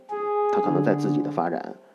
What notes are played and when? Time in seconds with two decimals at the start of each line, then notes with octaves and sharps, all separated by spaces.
0.10 G#4
0.65 D3